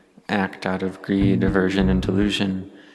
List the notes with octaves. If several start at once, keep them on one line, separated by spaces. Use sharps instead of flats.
A#2 A#3
F3 D#4
C2
G#2
F4